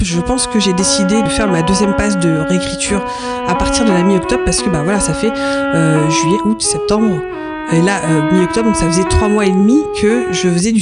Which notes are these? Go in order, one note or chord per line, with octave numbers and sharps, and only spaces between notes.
B3
C#4
C#4
B3
C#4
B3
B3
C#4
E4
F#4
B3
C#4
C#4
E4
G#4
F#4
D#4
B3
D#4
E4
F#4
G#4
F#4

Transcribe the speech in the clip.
Je pense que j'ai décidé de faire ma deuxième passe de réécriture à partir de la mi-octobre parce que bah voilà, ça fait euh, juillet, août, septembre. Et là, euh, mi-octobre, donc ça faisait trois mois et demi que je faisais du